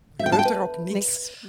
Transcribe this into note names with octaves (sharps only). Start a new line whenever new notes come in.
E5
G5
A5
G5
B4